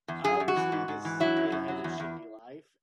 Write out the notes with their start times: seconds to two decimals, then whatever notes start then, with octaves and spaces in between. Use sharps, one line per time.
0.08 E2
0.24 F#2 G#4
0.40 F#2
0.48 F#4
0.56 E3
0.72 G#2
0.88 G#2
1.05 E3
1.20 F#3 E4
1.37 F#2
1.52 F#2
1.68 F#3
1.84 E2
2.00 E2